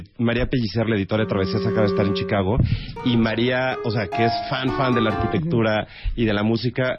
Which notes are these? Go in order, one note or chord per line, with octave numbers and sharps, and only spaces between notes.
F#3 G4
B3 A#4
G#4
G#2 E4 F5 G#5
A3 D4 F#4
G4
C4 F4 A4